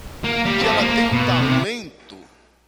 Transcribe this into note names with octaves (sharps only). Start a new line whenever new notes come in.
A#3
G3
C4 A4
A#3
B2
C3